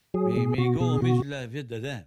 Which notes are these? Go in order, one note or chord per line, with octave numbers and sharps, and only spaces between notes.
F#3 G#4
B2
B2 F#4
B2 G#4
B2 F#4